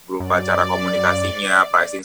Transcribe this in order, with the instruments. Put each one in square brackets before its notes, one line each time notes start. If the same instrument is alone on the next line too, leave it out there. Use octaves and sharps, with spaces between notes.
[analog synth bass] F#2 [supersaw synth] D5